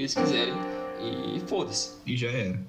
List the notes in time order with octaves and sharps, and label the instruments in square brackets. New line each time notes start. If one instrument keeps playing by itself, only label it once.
[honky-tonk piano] F#3 A#3 C4 D4